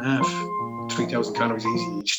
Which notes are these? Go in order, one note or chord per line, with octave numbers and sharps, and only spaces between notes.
F3 C6
G#3
A#2
A#2
F3
G#3
A#2 A#5
A#2
C6
F3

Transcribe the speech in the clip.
a half, three thousand calories easy each